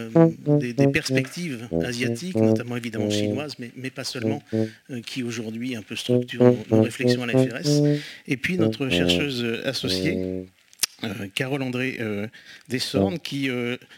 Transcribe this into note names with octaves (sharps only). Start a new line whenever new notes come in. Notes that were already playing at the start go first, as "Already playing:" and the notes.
E3
D3
C#3
C3
E2
A#2
A2
G#2
A2
A2
B2
B2
A2
B2
C3
D3
A2
F2
F#2
G2